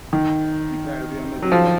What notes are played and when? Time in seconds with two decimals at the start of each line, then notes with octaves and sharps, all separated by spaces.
0.13 D#3
1.42 F#3
1.52 F3